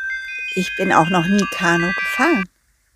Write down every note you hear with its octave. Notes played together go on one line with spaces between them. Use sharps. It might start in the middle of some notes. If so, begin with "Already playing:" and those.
Already playing: G6
C7
D#7
G7
G#6
C7
F7
G#6
D6
G6
B6
D7
D6